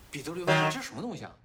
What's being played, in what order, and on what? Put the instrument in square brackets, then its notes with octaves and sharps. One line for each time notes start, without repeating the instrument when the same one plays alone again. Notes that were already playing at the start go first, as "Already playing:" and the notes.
[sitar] D#3 F#3